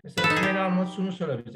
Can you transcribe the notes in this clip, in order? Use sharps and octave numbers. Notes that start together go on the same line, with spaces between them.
B4
A4
D#4
G#4
G4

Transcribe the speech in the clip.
Mesela Sümeyye Hanım'a şunu sorabiliriz.